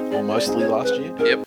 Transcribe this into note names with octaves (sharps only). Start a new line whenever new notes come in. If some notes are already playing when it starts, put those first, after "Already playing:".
Already playing: C4 D#4 G#4
G#3 D5
C#5
D5
C4 D#4 G#4
C#5
G#3 B4
C4 D#4 G#4 A#4